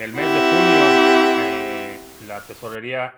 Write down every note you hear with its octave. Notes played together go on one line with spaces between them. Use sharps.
C4 E4 G4 E5 F#5